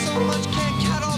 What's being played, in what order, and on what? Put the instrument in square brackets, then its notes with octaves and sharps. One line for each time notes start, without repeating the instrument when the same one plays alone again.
[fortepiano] A#4 B4 C6
[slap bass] C2 C#3 [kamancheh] C#6